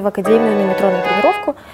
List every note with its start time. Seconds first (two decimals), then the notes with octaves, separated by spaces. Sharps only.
0.25 D#3 G4 B4 C#5 D#5 F#5 A5
1.04 G#4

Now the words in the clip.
в академию на метро на тренировку.